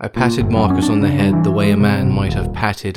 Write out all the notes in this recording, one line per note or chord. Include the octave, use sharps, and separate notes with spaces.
A#2
G1
F#2
C#4
D4
C#3
G2
E3
G#3
C3
G#1
D#1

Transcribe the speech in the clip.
I patted Marcus on the head the way a man might have patted